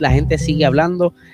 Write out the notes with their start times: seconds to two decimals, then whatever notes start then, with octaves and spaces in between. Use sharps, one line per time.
0.09 C2 C3 E3
0.41 E3